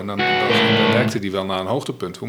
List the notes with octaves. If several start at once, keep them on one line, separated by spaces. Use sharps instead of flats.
C#2 F#4
A2 A#4 C5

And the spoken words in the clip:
En dan, dan, dan werkte hij wel naar een hoogtepunt toe.